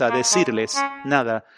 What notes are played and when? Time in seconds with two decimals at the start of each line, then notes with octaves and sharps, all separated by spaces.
0.09 A#3
0.32 G#3
0.76 C#4